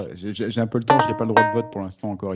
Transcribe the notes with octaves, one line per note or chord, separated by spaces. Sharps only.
D4
D#4
D#4